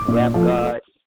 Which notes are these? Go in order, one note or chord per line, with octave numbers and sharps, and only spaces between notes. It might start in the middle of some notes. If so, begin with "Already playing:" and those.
Already playing: D6
A#2
F3 A3